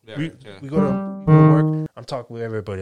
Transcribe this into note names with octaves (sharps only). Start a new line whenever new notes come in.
G3
D#3